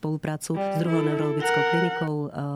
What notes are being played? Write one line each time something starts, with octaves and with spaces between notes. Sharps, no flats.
G3
E4 A4
A#4 F#5